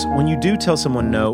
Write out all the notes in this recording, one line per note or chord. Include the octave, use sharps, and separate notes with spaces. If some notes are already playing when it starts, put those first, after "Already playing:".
Already playing: D#2 D#3 A#3 G#5
F5
F2 C3 F3